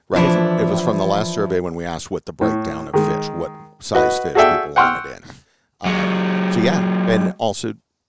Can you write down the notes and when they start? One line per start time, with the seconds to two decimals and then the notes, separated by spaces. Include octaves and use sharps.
0.16 E3 F3 D4 E4
2.41 A2
2.94 D#3 G#3
3.94 F#4 B4 D#5
4.35 F#4 G#4 A4 D5 E5 G5
4.76 F#5 G5 C6 C#6 E6 F6
5.86 F#3 G#3